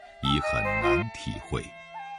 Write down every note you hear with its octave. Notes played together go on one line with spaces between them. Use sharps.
E6
D#5
C5
F4 D#5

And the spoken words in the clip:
已很难体会。